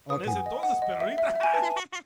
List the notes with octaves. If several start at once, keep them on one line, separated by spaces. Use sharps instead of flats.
B4 D#6
F#5 G#5
D#5
F#5
D#5
E5
E5
E5
G#5
B4 A5